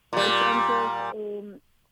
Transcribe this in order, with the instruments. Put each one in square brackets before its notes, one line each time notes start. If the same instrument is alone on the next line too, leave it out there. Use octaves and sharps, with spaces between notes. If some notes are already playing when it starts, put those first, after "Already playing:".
[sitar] A#2 G3